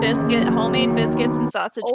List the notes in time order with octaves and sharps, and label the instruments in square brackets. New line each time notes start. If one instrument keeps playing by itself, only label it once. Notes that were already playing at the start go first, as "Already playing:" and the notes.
Already playing: [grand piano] D#2 C#3
D#2
F#3
D#2
D#3
B3